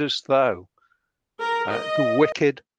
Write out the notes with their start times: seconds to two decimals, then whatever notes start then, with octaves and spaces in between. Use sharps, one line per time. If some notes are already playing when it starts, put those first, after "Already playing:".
1.40 A#4
1.71 D#5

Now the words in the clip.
as though uh, the wicked